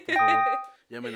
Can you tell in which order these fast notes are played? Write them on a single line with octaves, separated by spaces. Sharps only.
A#6 G5 D#6